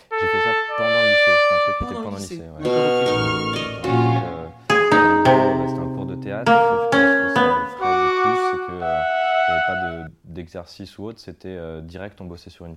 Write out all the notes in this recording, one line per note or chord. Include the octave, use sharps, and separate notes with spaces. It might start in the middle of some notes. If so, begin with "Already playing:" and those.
A4
D5
B2 C#6 F6
A1 D#4 A#4
D5 D#5
A#1 C#4 F4 F#4
G#4
D#4
C3
A#3
C#4
B3
F#4 F#5 D6
E5 F#5